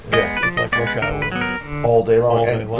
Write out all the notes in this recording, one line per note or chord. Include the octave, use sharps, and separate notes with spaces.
G#3 B3 D#5
B4
F3 D5
D#5
G#3 B3 D5
B4
D3 A#4
B4
F#3 B3
A#4
D3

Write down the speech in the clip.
It's, it's like rush hour. All day long, All day and long.